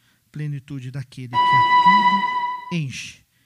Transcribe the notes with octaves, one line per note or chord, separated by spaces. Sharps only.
B5